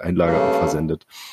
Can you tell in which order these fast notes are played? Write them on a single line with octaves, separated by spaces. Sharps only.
G2 A#3 C#3 A3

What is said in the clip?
einlagert und versendet.